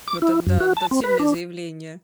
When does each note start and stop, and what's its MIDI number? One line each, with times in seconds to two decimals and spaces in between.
0.08 0.17 86
0.22 0.40 64
0.47 0.58 42
0.60 0.73 66
0.77 0.87 81
0.91 1.00 60
1.04 1.18 71
1.20 1.34 62